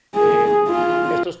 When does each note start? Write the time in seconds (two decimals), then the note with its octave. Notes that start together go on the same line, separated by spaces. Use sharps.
0.15 G#4
0.69 F4